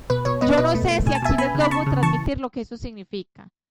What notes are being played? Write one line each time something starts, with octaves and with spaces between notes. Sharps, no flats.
B2 B4
B2 C#5
B3 B4 D#5
B2 B4 D#5
A3
A3
B2 G#5
A5
B2 E5 G#5
B3 G#5 B5
C#3
B5
C#3 A5 C#6
C#3
E3 A5 C#6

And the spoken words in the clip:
Yo no sé si aquí les logro transmitir lo que eso significa.